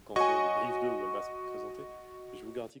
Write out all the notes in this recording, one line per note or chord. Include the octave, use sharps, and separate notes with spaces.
F#4 C#5 D#5 G#5 C#6